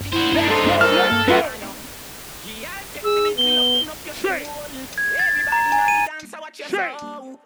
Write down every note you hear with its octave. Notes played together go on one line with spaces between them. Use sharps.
E4 F#4 C5
D4 D#4
G2 A4 C5
A4 A#4 F6
A#3
F#2 F4 A4 B4 E5
G#4 E6
B3 G7
G#6
A6
A#5
G#5
D#7